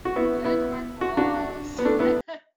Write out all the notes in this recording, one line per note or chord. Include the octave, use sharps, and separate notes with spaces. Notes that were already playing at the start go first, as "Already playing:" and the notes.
F#4
B3 E4
B3 E4
F#4
D4 F#4
B3
A3 D4
B3 E4